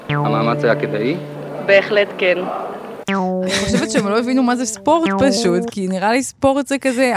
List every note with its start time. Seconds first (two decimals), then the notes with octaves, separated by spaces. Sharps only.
0.09 D3
1.96 F#3
2.89 G3
3.08 G3
3.19 F#3
3.50 G3
3.82 A3
4.75 G3
5.06 G3
5.37 A#3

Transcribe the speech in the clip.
המאמץ היה כדאי? בהחלט כן. אני חושבת שהם לא הבינו מה זה ספורט פשוט, כי נראה לי ספורט זה כזה,